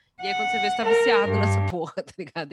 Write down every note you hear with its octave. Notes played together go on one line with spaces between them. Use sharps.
F#5
A#4
G2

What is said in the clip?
e aí quando você vê, você tá viciado nessa porra, tá ligado?